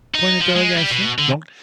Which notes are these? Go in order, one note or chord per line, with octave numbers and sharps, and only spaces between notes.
D#4
F3
G#3
G3
B2
D3